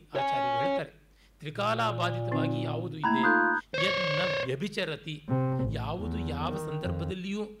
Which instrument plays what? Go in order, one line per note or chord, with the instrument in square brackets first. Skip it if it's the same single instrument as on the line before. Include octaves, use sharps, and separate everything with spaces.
[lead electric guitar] C#5 G#5
[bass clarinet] A#2
[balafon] D3 C4 D#4
[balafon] A3 A#3 [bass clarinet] E4 [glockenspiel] A#5 B5 G#6
[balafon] D#4 A4 [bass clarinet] F4 [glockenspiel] D#6 F#6 G6
[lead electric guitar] C5 C#5
[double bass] C3
A1
E2
D#3
F2